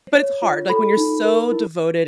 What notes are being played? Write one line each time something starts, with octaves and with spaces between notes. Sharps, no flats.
C#5
F4
A4 B5
D#4
A#4
E4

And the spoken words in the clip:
But it's hard. Like when you're so devoted